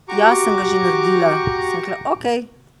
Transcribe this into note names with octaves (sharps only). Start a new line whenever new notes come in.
F#4 G4 A#5 C#6 D6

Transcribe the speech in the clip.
Jaz sem ga že naredila. Sem rekla, ok,